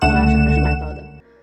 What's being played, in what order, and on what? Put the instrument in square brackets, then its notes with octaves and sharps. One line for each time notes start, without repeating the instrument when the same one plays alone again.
[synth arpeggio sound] C#2 D3 A3 F#5 E7